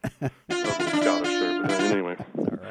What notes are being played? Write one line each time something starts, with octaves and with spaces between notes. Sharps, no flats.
F4
E4
F4
E4
D4
E4
F4
E4
F4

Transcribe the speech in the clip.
That was a little Scottish there, but uh, anyway.